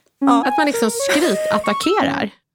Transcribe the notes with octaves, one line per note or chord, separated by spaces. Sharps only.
C#4
G#5
A#4
C#5
D#5
C#6
E6
C#4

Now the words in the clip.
Ja. att man liksom skrytattackerar.